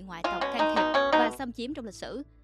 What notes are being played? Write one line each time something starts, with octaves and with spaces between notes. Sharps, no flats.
G#3 F4
B2 C#4
G#3 D#4
B2 D#4
B2 C#4
B2 D#4